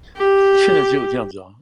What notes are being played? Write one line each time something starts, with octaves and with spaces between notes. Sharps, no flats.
G4